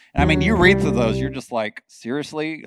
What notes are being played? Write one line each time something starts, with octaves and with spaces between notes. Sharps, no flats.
D#2 F#3
C2 G3